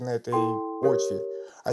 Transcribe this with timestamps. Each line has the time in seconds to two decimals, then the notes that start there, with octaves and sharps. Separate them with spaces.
0.33 E4 A4 G5 C6
0.83 G4 A#4 C#5